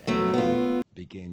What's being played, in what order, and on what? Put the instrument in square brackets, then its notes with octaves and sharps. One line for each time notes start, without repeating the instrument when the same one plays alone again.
[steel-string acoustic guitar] F#3 A3 B3
B3 F4